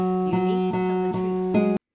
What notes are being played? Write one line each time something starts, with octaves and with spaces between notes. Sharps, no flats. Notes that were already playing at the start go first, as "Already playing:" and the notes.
Already playing: F#3
F#3
F#3
F#3
G#3 G#4